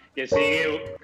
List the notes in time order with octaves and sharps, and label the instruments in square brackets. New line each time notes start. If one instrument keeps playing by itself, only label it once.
[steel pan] A#4 D5 A5 C#6 [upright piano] C#5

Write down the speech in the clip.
Que sigue